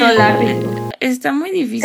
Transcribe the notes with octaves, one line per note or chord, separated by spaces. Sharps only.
A#2 G#3 C5 C6
G#4 G#5